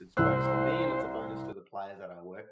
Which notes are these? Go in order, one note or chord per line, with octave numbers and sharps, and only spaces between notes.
C2 C5 E6 F#6